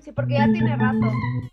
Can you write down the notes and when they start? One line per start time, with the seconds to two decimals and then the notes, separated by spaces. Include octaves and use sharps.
0.18 B2
0.38 A3 A5
0.59 B2 A5
0.80 A3 A5
1.01 B2 C6
1.13 C6
1.22 B2 B5